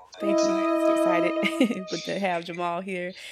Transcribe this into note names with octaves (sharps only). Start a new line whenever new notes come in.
E4 D#5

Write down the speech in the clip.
I'm Thank excited. you. Excited but to have Jamal here